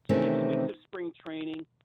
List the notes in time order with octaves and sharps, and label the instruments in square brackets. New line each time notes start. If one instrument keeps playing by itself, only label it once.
[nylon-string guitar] C3 D#3 E3 A3 C4 C#4